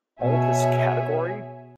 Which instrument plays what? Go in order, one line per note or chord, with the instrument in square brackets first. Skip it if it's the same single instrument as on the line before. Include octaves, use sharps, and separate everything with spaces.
[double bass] B2 [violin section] G#4 C#5 E5 G#5